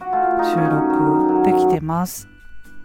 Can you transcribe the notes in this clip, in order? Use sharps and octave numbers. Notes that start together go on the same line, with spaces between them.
F#4
A3 F4
D#4
F#2
C#4
D#4
D#3
F#3